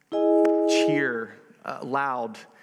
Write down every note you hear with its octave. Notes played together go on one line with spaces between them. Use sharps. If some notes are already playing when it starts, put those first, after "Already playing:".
E4 G#4 D#5 G#5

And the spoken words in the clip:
cheer, uh, loud.